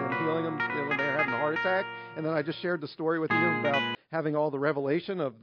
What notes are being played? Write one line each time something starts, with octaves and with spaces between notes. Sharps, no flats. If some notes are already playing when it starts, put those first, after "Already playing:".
Already playing: A#2 F#3 A#3
B4
A#4
B4
G#4
A#4
G#4
A#4
A#4
A#2 G#3 G#4
A#4
B4